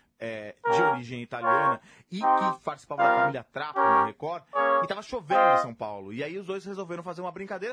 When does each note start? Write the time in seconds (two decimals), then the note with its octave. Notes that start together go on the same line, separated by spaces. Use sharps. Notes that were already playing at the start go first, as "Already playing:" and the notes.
0.65 A#3 C#4 G4 A#4
1.42 F4 A#4 C#5 G5
2.20 C4 D#4 G4 C5 G5
2.97 G3 C4 F4 A#4 F5
3.75 C#4 G4 A#4 C#5
4.53 A#3 C#4 G#4 C#5
5.30 C4 F4 C5 D#5 G5